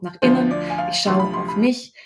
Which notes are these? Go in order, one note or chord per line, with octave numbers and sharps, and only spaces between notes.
D2 D3 F3 C5
D5
G#5
F5
D2 C3 F3 C6
B5
C6
B5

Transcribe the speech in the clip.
nach innen, ich schaue auf mich,